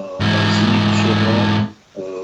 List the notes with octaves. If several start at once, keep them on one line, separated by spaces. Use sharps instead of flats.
G#2 E3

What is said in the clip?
na, vznik všeho,